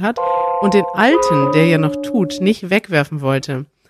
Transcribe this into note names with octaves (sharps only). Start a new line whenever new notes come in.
B4 C5 F5 A5 C6
G#4 C5 B5 D#6
D4 C#5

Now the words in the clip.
hat und den alten, der ja noch tut, nicht wegwerfen wollte.